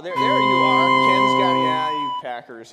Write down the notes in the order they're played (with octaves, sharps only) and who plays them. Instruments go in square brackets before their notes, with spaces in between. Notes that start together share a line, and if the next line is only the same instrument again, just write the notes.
[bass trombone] C3 [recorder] B5 [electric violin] C6